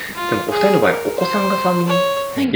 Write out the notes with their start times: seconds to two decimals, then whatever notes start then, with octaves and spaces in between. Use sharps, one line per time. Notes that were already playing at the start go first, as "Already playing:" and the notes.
0.15 F4
0.50 G#4
0.85 A#4
1.19 C5
1.87 C#5